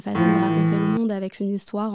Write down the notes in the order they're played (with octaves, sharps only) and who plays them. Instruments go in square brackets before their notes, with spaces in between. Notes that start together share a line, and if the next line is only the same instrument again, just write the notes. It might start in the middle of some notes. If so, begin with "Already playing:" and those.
[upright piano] A2 [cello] F3
[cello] E3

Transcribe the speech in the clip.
façon de raconter le monde avec une histoire.